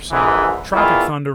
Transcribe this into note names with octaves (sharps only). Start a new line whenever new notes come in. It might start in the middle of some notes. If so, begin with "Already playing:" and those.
A#1 G#2 D3 E3
E2 D#3 E3 E4 F4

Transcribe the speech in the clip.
seen Tropic Thunder